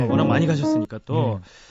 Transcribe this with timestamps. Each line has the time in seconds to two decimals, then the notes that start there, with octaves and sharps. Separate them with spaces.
0.09 A1 G#2 F3 C#4
0.63 D#4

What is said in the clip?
워낙 많이 가셨으니까 또, 네.